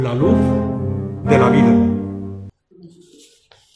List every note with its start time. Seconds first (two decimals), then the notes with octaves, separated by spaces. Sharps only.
0.21 F2 C3 G#3 C4
0.74 G2
1.27 G2 G3 A#3
1.81 G2